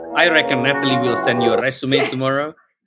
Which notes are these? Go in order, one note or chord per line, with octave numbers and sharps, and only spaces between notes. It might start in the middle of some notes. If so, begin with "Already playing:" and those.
Already playing: E2
A#3
C#3
F#3 F#4
F4
E2 F#4
G4
A#3 G4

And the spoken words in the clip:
I reckon Natalie will send you a resume tomorrow.